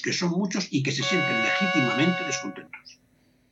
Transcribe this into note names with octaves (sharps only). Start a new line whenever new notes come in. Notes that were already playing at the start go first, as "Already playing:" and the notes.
C#5 F#5